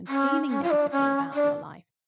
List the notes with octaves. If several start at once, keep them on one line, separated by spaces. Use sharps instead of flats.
C#4
C#4
F4
D4
C#4
D4